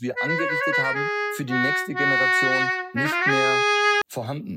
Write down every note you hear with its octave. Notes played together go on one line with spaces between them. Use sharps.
B4
B4
C#5
B4
C#5
B4
A#4
G#4
F#4
F#4
C#4
D#4
F4
F#4
G#4